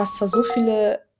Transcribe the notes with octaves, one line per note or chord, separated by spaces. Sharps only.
C#6
A#4
F#5